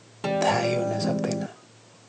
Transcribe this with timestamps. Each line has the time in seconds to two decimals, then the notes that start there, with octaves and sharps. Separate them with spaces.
0.24 E3 G3 G#3 C4
1.02 E3 G#3 C4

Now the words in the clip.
थाहै हुन सक्दैन।